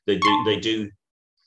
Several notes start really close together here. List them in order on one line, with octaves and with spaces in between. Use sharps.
C#6 C6 A5